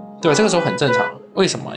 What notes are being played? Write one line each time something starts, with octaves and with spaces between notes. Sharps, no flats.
C#4 G4 B4
B4
B4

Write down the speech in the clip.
对吧？这个时候很正常，为什么？